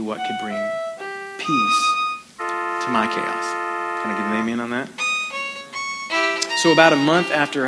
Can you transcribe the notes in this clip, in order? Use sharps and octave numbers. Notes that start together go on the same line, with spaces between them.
F#5
E5
G4
D#6
F4 A4 D#5
D#6
C#5
C#6
E4 G4
A#5
G4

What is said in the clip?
what could bring peace to my chaos. Can I get an amen on that? So, about a month after